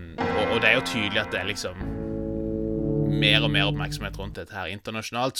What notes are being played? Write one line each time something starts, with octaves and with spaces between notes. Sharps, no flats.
F2 A#3
G#1 F#2 A2 C#4
D3